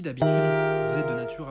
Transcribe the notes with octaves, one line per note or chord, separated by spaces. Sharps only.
D#3 F4 G4 G#4 A#4 E5